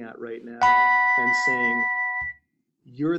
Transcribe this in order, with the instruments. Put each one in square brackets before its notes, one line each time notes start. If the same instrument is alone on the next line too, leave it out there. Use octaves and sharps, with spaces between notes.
[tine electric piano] F#5 B5 [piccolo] B6